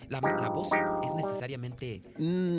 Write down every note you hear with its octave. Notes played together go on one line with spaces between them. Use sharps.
G2 F3 G#3 D#4 G4
G2 F3 G#3 D#4 G4
G3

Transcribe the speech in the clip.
¿La, voz es necesariamente un mm.